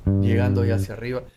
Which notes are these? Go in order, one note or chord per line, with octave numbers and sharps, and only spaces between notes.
G2